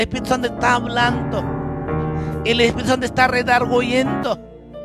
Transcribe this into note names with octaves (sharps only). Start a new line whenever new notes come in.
A#1 A#2 G#3 C#4 E4
A#1 A#2 G#3 C#4 E4
E1 D#2 C#3
E1 D#2 C#3
E1 D#2 D#3
E1 D#2 D#3
A#1 G#2 E3 G#3 C#4
A#1 G#2 E3 G#3 C#4
D#2 C#3 G#3 C#4 F#4
C#3 G#3 C#4 F#4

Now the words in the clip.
Espíritu Santo está hablando. El Espíritu Santo está redarguyendo.